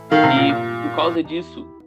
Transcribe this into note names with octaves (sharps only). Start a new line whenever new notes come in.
D#3 F5
C3
A#2
A#2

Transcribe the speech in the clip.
e por causa disso